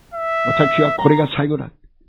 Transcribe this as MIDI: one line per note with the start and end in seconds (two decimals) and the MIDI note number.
0.14 0.97 76
0.98 1.24 82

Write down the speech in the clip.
私はこれが最後だ。